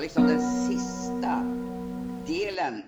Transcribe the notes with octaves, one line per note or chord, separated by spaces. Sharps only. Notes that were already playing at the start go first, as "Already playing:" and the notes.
F#3 B3 A#4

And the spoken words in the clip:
liksom den sista delen